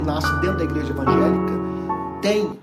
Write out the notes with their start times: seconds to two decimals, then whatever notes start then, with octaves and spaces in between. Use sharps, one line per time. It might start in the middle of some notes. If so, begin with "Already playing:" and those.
Already playing: E2 D3
0.24 D6 F#6
1.07 C#3 F#3 C#4 E4 C#6 E6
1.89 A5 C#6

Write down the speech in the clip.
nasce dentro da igreja evangélica tem